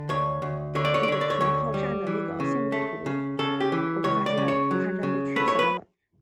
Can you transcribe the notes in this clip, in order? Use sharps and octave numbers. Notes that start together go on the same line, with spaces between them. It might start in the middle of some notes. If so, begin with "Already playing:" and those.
Already playing: D3
D2 C#5
D2
D3 C#5
D5
C#5
D5
D3 C#5
D5
C#5
D2 C#5
G3
E3
C#3
A3
C#3
C#3 A4
G4
E3
C#2 C#5
D5
C#3
C#5
F#3
C#3
A3 B4
C#5
B4